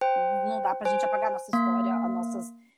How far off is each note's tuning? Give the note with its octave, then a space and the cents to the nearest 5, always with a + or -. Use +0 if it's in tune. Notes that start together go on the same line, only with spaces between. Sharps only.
C5 +0 G5 +0
C5 +0 G#5 +0
A#3 +0 F5 +0